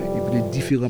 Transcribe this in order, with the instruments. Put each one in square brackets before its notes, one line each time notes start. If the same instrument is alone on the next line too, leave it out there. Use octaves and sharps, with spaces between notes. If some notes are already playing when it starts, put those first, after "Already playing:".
Already playing: [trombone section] F2 C3 E3 G3